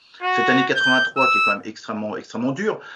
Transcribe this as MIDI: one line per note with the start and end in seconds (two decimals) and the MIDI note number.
0.22 0.66 66
0.75 1.06 91
1.17 1.52 88